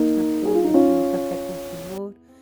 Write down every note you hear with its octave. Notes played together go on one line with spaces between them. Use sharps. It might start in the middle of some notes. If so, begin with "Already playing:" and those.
Already playing: A#3 D#4
G#4
F4
D#4
C#4 F4